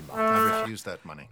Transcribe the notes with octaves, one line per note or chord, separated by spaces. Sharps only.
A3